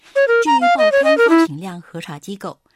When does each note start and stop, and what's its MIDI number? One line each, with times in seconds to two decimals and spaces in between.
0.16 0.25 73
0.28 0.42 70
0.47 0.57 82
0.61 0.74 77
0.78 0.91 75
0.92 1.04 73
1.04 1.16 75
1.18 1.29 70
1.29 1.43 64